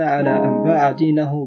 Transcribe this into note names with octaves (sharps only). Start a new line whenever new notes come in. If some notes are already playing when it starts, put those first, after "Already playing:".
G3 G#3 C#4 D#4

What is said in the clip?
على أن باع دينه